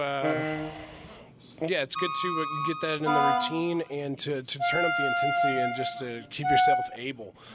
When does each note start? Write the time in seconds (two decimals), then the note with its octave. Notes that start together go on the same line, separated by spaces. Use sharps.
0.22 D#3
1.95 C#6 D#6
3.06 B3 F5 B5
4.60 F5
6.43 F#5